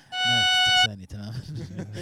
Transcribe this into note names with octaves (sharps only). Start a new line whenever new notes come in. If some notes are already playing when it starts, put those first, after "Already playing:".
F#5